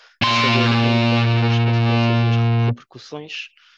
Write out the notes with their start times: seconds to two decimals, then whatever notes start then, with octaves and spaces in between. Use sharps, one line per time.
0.22 A#2 C6